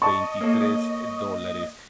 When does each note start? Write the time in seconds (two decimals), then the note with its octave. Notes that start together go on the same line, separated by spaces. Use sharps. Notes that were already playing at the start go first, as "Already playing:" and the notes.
0.02 D5 D#5 A5 C#6
0.41 A#3 A4 C#5